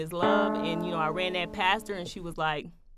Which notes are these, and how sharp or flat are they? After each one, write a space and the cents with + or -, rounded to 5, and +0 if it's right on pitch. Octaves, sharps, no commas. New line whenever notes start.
A3 -45 D4 +5 E5 +35